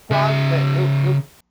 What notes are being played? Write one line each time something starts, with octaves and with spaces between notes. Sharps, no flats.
C#3 E5